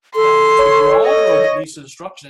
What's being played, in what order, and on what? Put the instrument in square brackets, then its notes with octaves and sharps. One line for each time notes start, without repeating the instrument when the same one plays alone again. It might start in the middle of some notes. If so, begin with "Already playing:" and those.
[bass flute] A4 [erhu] C6
[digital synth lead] C#5
[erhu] D#5